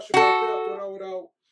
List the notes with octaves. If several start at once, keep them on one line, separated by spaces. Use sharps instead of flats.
F#4 A4